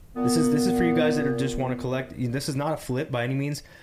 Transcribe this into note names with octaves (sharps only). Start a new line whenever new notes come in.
A#2 B3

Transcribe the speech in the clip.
This is this is for you guys that are just want to collect. This is not a flip by any means.